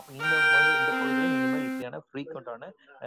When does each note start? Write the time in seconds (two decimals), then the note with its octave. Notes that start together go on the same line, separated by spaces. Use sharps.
0.19 A#4 G5
0.91 C4